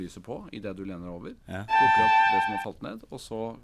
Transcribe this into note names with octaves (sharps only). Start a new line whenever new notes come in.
G5 A5